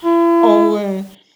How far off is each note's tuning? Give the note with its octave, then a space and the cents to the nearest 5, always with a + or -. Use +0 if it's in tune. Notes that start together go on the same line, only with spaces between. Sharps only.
E4 +40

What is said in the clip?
Og, øh,